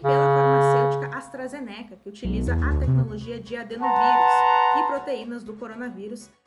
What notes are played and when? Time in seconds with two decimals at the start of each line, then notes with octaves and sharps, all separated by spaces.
0.05 C#3
2.24 B1
2.47 E2
2.63 D2
2.87 C3
3.82 B4 F#5 A5 A#5 C6